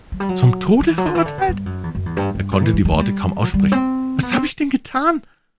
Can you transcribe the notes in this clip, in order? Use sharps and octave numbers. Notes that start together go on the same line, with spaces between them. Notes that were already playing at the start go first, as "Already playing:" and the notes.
F#3
G3
F#3
F#3
E3
F#3
D3
E3
D3
B2
G2
F#2
E2
F#2
E2
G2
G2
F#2
E3
G3
G3
A3
G3
F#3
G3
C4
B3
C4